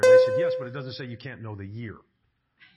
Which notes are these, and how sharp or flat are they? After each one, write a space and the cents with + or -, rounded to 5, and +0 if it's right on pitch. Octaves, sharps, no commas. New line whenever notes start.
C5 -35